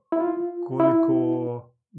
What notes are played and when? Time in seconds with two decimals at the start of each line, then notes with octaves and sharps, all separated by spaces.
0.12 E4
0.20 F4
0.80 E4